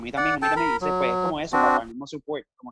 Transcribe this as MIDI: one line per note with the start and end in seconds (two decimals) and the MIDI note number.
0.17 0.35 74
0.17 0.35 78
0.42 0.54 69
0.42 0.54 79
0.42 0.54 81
0.56 0.76 70
0.56 0.76 83
0.81 1.29 54
1.53 1.77 60
1.53 1.77 62
1.53 1.77 66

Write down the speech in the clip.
mí también, a mí también, dice, pues es como eso, para el mismo support, como